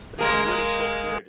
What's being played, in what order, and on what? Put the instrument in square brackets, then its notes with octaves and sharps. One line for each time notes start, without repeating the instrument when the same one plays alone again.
[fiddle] G#3 [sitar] A#3 A#4